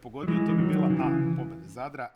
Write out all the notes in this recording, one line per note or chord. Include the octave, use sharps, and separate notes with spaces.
F#3
E3 G#3
E3
D#3 F#3
C#3 E3